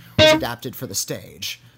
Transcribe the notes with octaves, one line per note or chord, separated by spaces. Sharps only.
D#4